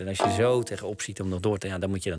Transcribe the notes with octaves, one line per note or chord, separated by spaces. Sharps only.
E3 G#3 A#3